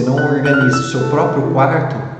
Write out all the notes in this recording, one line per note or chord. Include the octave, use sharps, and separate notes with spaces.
C4 F#6
F#6
F6
E3 F#6
E6
A3
E3